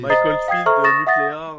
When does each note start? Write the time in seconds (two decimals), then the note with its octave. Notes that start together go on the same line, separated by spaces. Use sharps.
0.10 C5 D#5 A#5 D#6 A6 C7
0.48 F5 G5 D#6 G#6 C7
0.66 A4 C5 E5 A#5 C#6 F6
0.84 C#6 D#6 A6 A#6 E7
1.07 E5 F#5 D#6 A6 A#6